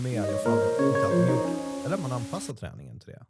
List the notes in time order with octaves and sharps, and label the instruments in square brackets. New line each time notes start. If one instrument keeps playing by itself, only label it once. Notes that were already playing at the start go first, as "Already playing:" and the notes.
[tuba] G#2
[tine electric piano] D#5
C#5
[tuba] A#2 [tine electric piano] A#4
[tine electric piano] C5
[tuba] C#3 [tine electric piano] C#5
[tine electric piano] C#5
[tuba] F3 [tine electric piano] C5
[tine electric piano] D#4
C#4